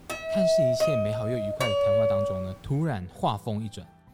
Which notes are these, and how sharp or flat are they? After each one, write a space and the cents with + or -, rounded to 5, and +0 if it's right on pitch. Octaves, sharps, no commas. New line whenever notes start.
E5 -35
D#5 +25
C#5 +40